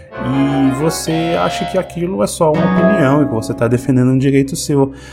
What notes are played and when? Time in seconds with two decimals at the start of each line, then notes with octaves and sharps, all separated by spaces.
0.12 F3 F#3 A3
0.32 G#3 A#3 B3 E4 F4 G#4
0.48 G3 G#3 A#3 B3 E4 G4
0.63 F4 D#5
0.77 F#3 G#3 C#4 F#4
1.08 D#5 F5
2.54 F#3 B3 C#4 D#4
2.76 E4 G#4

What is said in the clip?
e você acha que aquilo é só uma opinião e que você está defendendo um direito seu.